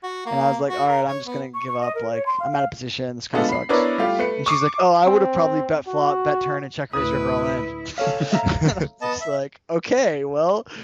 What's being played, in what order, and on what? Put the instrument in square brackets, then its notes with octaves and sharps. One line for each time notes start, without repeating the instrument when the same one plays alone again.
[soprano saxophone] F#4
A#3
F#4
A#4
C#5
B3
[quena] C#6
C#6
D#5
A#4
C#5
C6
F5
F5
[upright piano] D3 G#3 A3 B3 F4 A4
B5 C7
B3 D4 E4 A#4 B4 C#5
G3 A3 F4 G4
A3 B4 C#7
C#6 D6 C7
[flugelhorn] C4
F#4
[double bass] D2 A2 [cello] E4 [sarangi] B4 [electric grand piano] D#6
[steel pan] A4 C#5 F5
E5 F5 A#5
[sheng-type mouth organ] B3 D#5 A5
E5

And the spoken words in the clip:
And I was like, all right, I'm just gonna give up. Like I'm out of position. This kind of sucks. And she's like, oh, I would have probably bet flop, bet turn, and check raise river all in. And I was just like, okay, well,